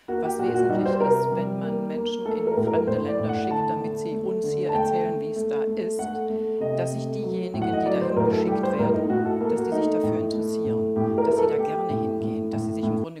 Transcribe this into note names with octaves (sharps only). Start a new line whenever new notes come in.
A#3 F#4
G4
A#2 F#4
F#4
F#4
G3 D#4
C5
C3 A#4
G3
A#3
A#3
A3 A4
A#4
A2
A#4
A2 C5
D5
A2
F#5
D3 A5
A3
A3
D3
A5
A3 G5
A3
A3
A3
A3 F#5
A3
C3 D#5
A3
F#3
A2
F#5
D#5
F#3 D5
C5
A2 A#4
A4
G3 G4
C5
A2 A#4
D#4
A2 F#4
A4
A#3 A4
F#4
A3 D#4
A2
A3
A2
A2 G4
A#4
A3 A#4
A4
A3 G4
A2
A2
A2
A2